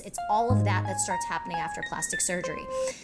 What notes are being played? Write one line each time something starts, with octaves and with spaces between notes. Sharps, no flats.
F5
G#2
G#5
A#5
G#5
A#6
A6
C5